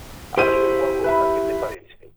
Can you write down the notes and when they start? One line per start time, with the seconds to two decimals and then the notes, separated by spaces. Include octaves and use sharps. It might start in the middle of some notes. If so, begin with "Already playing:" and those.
0.37 E4 G4 C5 D#7
1.04 B4 E5 B5